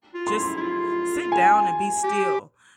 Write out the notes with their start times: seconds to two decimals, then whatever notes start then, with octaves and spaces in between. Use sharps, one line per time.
0.14 F4
0.27 C6
0.38 E4
0.57 E4
0.61 F4
1.32 G#5
2.03 G4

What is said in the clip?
just sit down and be still